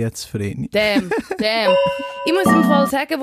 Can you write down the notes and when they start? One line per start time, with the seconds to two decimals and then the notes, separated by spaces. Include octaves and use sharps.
1.66 C#5 B5 F7
2.46 F#3 A3 B3 D6 A#6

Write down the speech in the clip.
jetzt Vreni. Damn, damn. Ich muss im Fall sagen,